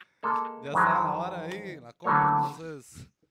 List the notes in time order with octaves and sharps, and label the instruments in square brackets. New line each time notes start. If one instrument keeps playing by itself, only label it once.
[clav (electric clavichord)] G#3 A#3 A4
F2 D#3 E3 F#3 G#3
D3 E3 F#3 A3 A#3 C#5